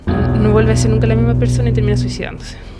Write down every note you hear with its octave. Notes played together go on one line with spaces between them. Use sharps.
B1 E2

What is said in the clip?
no vuelve a ser nunca la misma persona y termina suicidándose.